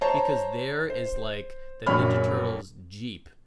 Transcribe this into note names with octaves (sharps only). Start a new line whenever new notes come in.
C5 C#5 A5 A#5
C5
A#1 F#2 C#5 B5 F6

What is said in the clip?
because there is like the Ninja Turtles Jeep,